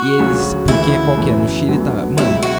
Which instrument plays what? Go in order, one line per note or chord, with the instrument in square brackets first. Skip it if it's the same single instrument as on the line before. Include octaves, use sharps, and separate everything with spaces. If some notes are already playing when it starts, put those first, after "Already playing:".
Already playing: [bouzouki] F#4
[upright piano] D2 C#3 F#3 C#4
[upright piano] D2 C#3 E3 [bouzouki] E4
[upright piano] F#2 E3 B3
D2 D3 F#3 B3
[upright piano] C#2 B2 F#3 [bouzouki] E4
[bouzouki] F#4